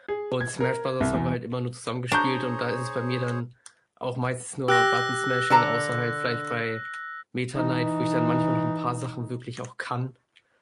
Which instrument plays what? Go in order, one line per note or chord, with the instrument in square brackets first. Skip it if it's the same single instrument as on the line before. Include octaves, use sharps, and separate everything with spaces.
[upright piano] G#4
G#6
A#4
C2
E2
[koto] D4 [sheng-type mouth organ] G#4 C5 C#5 [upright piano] A#5 C#6 G6
[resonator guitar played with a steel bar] G4 [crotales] E6 F#6 A#6
[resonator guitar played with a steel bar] D3 A5 A#5
[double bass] E3 D#4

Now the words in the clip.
Und Smash Bros. haben wir halt immer nur zusammengespielt und da ist es bei mir dann auch meistens nur Button Smashing, außer halt vielleicht bei Meta Knight, wo ich dann manchmal noch ein paar Sachen wirklich auch kann.